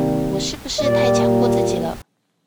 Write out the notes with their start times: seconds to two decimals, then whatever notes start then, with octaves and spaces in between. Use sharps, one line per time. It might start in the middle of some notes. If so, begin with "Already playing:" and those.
Already playing: C3 D#3 G3 A#3
0.79 A#2 G3 A#3 D5